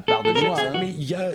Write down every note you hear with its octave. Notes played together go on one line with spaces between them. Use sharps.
A4
A4
A#4
A4
G#4
F#4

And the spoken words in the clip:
Pardonnez-moi. Hein. Mais il y a.